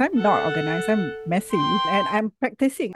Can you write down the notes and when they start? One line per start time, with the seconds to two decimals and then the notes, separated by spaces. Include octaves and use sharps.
0.15 A4 F#5
1.51 G5 C6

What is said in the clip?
I'm not organized. I'm messy. And I'm practicing.